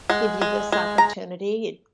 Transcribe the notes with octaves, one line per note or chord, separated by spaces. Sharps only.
G#3 F#5
G#3
G#3
A#5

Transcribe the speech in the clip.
give you this opportunity.